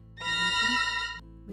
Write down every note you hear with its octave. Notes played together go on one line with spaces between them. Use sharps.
B5 F6 A#6